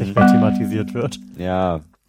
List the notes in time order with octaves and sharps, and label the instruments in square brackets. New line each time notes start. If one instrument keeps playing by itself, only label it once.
[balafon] G3 B3